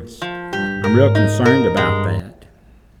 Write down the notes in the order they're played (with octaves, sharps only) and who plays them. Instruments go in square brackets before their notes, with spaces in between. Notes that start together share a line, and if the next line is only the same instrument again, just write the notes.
[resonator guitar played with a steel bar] F3
[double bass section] G2 [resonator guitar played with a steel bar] G4
[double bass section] G#2 [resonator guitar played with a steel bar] A#4
[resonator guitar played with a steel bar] D#4
A#4
[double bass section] G2 [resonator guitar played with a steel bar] G#3